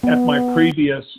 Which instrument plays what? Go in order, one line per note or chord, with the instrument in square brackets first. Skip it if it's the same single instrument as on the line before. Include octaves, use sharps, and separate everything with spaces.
[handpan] B3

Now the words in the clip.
at my previous